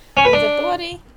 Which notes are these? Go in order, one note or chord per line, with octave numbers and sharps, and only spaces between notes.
C#4
B4
D4